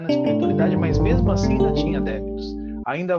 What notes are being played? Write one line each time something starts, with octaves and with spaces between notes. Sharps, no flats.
C3 D4
A2 D4
G2 F4
D3
D#3 G3
G2 C3
A1 D3
D#3
G2 F3
A1 G3
C3 A3
D3 G4
D#3 D4
G3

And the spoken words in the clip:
na espiritualidade, mas mesmo assim ainda tinha débitos. Ainda